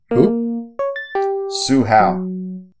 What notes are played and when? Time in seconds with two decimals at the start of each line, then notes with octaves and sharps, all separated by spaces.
0.11 A#3
0.79 C#5
0.96 A6
1.15 G4
2.00 F#3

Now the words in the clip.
Who? Hsu Hao.